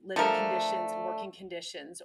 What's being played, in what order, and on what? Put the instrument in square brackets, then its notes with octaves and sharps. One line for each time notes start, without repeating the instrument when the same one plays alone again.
[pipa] D3 F3 A3 A#4